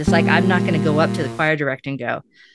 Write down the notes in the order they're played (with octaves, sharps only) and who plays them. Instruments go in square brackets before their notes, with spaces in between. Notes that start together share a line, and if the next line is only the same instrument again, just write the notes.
[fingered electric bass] A#2 [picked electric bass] G3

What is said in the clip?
It's like i'm not going to go up to the choir director and go